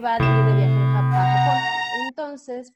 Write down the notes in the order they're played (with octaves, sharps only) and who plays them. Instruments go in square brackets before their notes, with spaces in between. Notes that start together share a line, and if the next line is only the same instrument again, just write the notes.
[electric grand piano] A2 E7 [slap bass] C3
[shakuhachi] F#5 [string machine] A#5